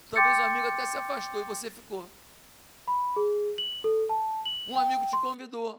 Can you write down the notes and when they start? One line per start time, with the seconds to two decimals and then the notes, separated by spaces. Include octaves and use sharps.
0.16 G5 C6 D6 G6 A6 C#7
2.88 B5
3.16 G#4
3.58 F#7
3.84 A4
4.09 A5
4.45 F#7
4.75 G5
5.13 C6